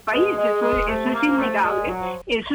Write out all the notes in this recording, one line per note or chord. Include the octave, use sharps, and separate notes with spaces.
B2 G#3
G#3
G#3
C3 A3
A#3
F3
A3
A#2 G#3
F#3
F3